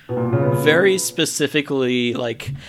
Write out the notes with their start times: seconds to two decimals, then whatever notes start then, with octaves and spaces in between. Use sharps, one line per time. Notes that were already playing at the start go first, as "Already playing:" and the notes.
0.09 B2
0.17 A#2
0.23 B2
0.33 C#3
0.42 B3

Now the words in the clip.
very specifically like,